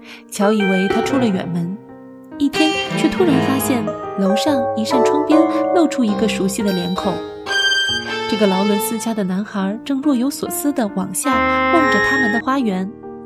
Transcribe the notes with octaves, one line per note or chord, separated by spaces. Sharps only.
A4
G5
F#4 G4 A4
B1 A#2 C4
G4
E3 G3 A3
G#2 E3
D#5
C#5 G5
F#4 A4 D5 E5 A5 B5
D#4 E4 C#5 D5 F#5 C6
C2
G5
D#3
G6
A4
C4
G#4 A#6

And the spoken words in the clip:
乔以为他出了远门。一天，却突然发现楼上一扇窗边露出一个熟悉的脸孔。这个劳伦斯家的男孩正若有所思地往下望着他们的花园，